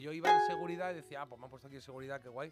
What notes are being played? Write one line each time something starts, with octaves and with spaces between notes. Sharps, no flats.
F#4 G#4 G#5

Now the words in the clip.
yo iba de seguridad y decía, ah, pues me han puesto aquí de seguridad, qué guay.